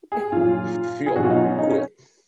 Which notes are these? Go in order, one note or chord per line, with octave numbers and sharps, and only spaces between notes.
G#4
A#2 F#3 F4
G#4
B2 F#3 F#4
F4
D#4
C#4
D#4
C#4